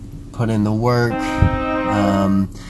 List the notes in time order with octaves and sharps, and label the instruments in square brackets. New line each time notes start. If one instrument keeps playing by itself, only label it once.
[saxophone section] C4 [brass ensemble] D#4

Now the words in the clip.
put in the work um,